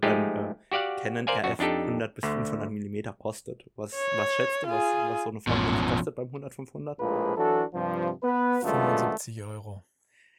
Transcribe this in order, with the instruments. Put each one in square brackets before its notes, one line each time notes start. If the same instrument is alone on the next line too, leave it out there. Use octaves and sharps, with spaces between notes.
[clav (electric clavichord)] F3 G#3 A3 D#4 G4 G#4
F#4 G4 D5 F5 F#5
A#4 C5 D5 F5 G#5
F#2 F#4
F2 D4 D#4 G4 A4
D2 D3
[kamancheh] C#5
F4 G#4
[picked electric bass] A1 F2 G#2 [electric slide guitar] B2 F3 C#4
[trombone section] A#1 A2 F3 G#3 A#3 B4
E3 F#3 D4 F#4 A4
G2 C3 F3
B3 B4
F#2 D3 G#3 A3 B3 F4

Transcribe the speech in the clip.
beim äh, Canon RF 100 bis 500 Millimeter kostet. Was, was schätzt du, was, was so eine Frontlinse kostet beim 100 500? 75 Euro.